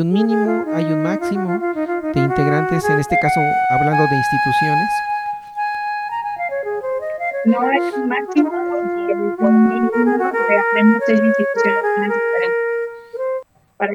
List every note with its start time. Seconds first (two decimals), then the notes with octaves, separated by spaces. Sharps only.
0.11 G#4
0.29 G#4
0.47 F4
0.65 D#4
1.20 F4
1.34 F#4
1.47 F4
1.60 F4
1.75 D#4
1.87 F4
2.02 D#4
2.14 F4
2.29 F#4
2.82 G#4
3.10 F5
3.23 F#5
3.92 G#5
5.56 G#5
6.11 A#5
6.24 G#5
6.38 F5
6.50 C#5
6.64 G#4
6.82 C5
7.01 D#5
7.19 F5
7.33 C#5
7.47 C5
7.60 A#4
7.73 F4
7.92 G#4
8.09 G#4
8.27 F#4
8.36 F4
8.44 D#4
8.50 F4
9.37 F#4
9.91 A#4
10.05 G#4
10.19 F#4
10.33 A#4
11.00 C#5
11.55 A#4
11.83 G#4
12.09 A#4
13.13 A#4
13.18 C5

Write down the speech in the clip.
un mínimo, hay un máximo de integrantes, en este caso hablando de instituciones? No hay un máximo y hay un mínimo de al menos seis instituciones diferentes para